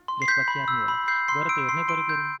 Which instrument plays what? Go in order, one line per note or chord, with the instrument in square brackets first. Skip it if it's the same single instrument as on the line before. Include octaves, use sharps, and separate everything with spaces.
[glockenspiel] C6
C7
G6 B6
B5
E6
B5
G6 C7
C6 C7
E6 D7
C6 C7
C6 D7
G6